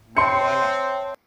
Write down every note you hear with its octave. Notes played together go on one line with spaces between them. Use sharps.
C4 C#5 E5 A5 C6 C#7